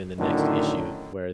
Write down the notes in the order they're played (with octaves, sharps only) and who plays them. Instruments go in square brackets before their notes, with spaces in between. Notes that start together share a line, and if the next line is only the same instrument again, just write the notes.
[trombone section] F#2 A2 D3 D#3